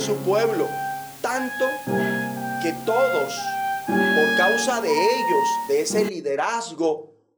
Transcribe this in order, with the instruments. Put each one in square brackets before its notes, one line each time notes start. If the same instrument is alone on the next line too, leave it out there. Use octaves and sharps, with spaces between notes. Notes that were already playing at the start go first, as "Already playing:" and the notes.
Already playing: [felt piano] C#3 G#3 C4 F4
[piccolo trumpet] G5
G#5
[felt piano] C3 G3 A#3 [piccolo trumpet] G#5
[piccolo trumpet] G5
F5
G5
[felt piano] A#2 G3 C#4 G4 [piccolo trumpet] G#5
[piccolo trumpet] A#5
[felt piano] G3 A#3 F4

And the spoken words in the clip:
su pueblo, tanto que todos, por causa de ellos, de ese liderazgo,